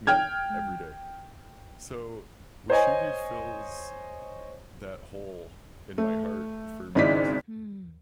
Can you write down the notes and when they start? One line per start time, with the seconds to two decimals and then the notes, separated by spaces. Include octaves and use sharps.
0.07 G5 F6 G#6
2.70 C5 C#5 D#5 G#5
5.98 A3
6.95 G#1 C#3 D#4 E4 D5 B6